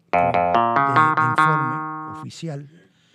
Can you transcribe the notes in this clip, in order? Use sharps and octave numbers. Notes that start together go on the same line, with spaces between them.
F2
F2
A#2
C#3
D#3
D#3
D#3